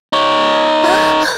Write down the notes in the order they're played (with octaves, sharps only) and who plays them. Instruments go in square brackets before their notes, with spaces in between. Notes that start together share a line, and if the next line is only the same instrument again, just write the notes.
[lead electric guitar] D#4 C#5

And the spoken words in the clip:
啊，